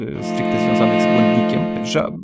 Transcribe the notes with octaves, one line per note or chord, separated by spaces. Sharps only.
F3 A3 D#4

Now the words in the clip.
y, stricte związanych z błędnikiem, że